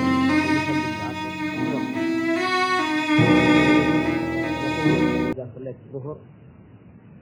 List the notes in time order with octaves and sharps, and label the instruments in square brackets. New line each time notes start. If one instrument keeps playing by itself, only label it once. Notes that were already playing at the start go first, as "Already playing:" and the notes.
Already playing: [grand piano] F#1 F#2 D#3 A3 E4 [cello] C4
[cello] D#4
D#4
D#4
[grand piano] B2 A3 C4
[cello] E4
F#4
D#4
[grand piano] E1 D#2 D#3 F#3 B3
[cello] E4
D#4
[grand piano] D#2 D#3 F#3 B3